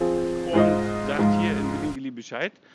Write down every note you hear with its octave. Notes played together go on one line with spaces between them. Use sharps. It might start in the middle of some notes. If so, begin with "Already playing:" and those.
Already playing: F3 C4 G#4
G#2 G#3 F4 C5 D#5
G#2 F3 G#3 F4